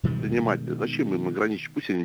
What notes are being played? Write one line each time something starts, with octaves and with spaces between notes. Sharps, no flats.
B2 D#3 G3 G#3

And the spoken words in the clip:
предпринимателей. Зачем им ограничить? Пусть они